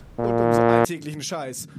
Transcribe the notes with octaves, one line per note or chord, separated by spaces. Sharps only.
A#2